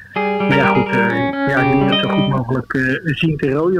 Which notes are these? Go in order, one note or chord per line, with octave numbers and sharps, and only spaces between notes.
G3 G#4
G3
A#4
G3 G4
G#4
G3 A#4
C#4
C#4
C#3 G4
G3
D#5
G3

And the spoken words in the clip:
Maar ja, goed, eh, ja, je moet het zo goed mogelijk eh, zien te rooien